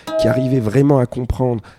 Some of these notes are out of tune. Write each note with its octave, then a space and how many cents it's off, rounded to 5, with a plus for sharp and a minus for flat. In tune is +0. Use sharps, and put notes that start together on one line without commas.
D#4 +45 G#5 +0